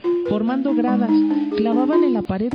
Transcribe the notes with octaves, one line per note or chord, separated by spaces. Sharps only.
F4
B4
A#3
D#4
G#3
D#4
D4
G#4
D4
F4